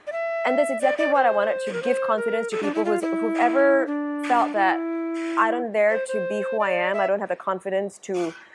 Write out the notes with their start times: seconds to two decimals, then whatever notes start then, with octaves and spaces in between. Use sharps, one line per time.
0.07 D5
0.12 E5
0.81 D5
0.98 D5
1.14 C5
1.73 A#4
1.82 C5
2.17 A#4
2.51 A4
2.63 D4
2.74 E4
2.85 F4
3.02 E4
3.87 D4
4.55 E4
5.91 C5
6.08 C5
6.60 D5
6.93 E5